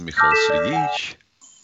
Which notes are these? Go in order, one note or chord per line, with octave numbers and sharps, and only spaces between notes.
A5 D6 E6 F6 G6 A#6
A4 B6 E7
D5
F#5 G#5